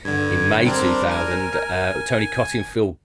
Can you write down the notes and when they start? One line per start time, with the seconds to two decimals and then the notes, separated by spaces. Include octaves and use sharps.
0.05 G2 D3 G#6
0.64 G3 C4 D4 A#4
1.11 G#5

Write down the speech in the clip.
in May 2000. Uh, Tony Cottee and Phil